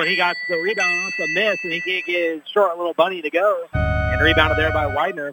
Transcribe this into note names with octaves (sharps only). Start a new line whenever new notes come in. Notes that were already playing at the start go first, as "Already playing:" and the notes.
B6
B6 E7
D1 G2 C#4 D#5 F#5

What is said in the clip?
and he got the rebound off the miss, and he can't get his short little bunny to go. And rebounded there by Widener